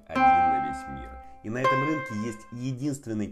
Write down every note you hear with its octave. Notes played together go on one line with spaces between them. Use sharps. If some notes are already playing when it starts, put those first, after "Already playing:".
C4
C5